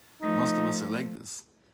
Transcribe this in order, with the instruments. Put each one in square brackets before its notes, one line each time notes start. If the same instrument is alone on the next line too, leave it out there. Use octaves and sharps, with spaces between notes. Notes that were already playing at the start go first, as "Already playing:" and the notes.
[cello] F3 A3 [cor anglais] D#4